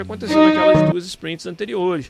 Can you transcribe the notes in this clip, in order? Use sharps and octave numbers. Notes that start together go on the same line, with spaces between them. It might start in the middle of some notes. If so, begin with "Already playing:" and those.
Already playing: F#2
D#4
D#3 F#3